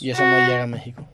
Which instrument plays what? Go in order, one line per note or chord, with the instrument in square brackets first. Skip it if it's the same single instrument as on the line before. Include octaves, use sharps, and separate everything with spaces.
[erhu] F#4